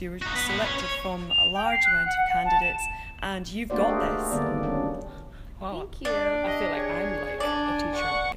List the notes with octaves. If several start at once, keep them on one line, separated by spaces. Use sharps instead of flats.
D#4 F#4
B3
A#2 B3
C#4
C#5
F7
G5
C7
F#6
F#5
F#5
A5
E7
A3 A#3 D4 F#4 C5 D5
G#3 G4 A#4 D#5
A3
D3 G3 A#3 B3 D5
D#3
F#3 C#4 D4
D4
G4 D#5
G#4 C#5
D4 D5 G#5
F#5 C#6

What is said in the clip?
You were selected from a large amount of candidates, and you've got this. Wow. Thank you. I feel like I'm like a teacher now.